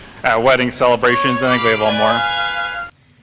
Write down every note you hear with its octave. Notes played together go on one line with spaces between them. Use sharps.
C#5
G4 F5 B5 D6
B4 D5 G#5
F5